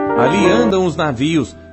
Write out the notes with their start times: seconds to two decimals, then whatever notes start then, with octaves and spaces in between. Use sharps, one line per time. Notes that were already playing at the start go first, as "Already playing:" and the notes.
Already playing: D4 G4
0.09 A#4
0.16 A#3
0.26 A#4
0.38 E3
0.45 C#5